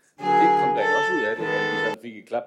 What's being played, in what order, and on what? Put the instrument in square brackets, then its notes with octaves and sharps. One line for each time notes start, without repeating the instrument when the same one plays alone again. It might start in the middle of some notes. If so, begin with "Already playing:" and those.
[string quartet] D3 F#3 A#3 G#4
A4
D#3 G#3 B3 A4